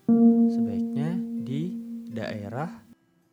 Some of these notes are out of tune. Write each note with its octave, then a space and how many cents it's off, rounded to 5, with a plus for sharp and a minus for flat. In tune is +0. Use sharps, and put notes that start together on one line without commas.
A#3 -10